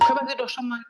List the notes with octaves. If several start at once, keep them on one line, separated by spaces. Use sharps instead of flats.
A#5